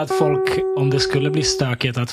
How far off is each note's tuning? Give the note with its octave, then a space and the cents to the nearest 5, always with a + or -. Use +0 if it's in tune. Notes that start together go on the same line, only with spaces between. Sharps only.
F#4 +45